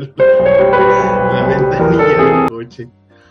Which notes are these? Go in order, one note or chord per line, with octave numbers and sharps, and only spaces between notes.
G3 C5
B1
C#5
G3
B4
G3
B1
B1
B1
G3
E2 A#4
E2 A4
C3 G#4